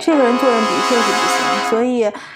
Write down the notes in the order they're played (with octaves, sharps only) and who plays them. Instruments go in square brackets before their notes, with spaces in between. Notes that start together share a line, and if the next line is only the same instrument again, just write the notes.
[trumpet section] C4 C#4 E4 G#4 C5 F#5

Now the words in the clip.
这个人做人的确是不行，所以